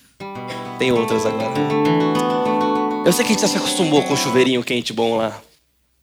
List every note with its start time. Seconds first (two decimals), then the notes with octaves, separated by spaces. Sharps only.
0.20 G3
0.35 B2
0.50 E4
0.65 B3
0.80 E4
0.96 A3
1.10 E4
1.25 C4
1.40 G3
1.55 D3
1.70 A3
1.85 E3
2.00 F#4
2.15 B3
2.30 D4
2.45 A3
2.61 F#4
2.75 B3
2.91 F#4
3.05 B3
3.21 D4
3.36 G3
3.50 C4
3.66 F#3
3.81 C4
3.96 F#3
4.11 E4
4.26 B3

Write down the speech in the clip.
Tem outras agora, né? Eu sei que a gente já se acostumou com o chuveirinho quente bom lá.